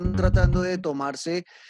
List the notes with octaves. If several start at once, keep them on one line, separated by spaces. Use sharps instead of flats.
G2
F#2
G2
A#2
B2
F#3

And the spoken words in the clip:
tratando de tomarse